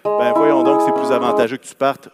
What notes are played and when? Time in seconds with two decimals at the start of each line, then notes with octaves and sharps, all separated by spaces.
0.05 G#3
0.35 E4
0.65 G#4
0.96 C#4
1.25 G#3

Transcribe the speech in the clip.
ben voyons donc, c'est plus avantageux que tu partes.